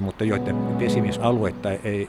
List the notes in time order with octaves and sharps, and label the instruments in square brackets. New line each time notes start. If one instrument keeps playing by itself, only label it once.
[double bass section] A#2 C#3 F#3 G#3 B3